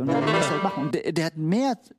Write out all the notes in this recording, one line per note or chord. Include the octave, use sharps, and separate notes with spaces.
E3
A#3
C3
A3
G3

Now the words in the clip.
Und dann musste er halt machen. Und der, der hat mehr